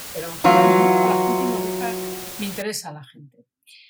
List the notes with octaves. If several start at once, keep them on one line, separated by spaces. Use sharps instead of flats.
E3 F#3 F4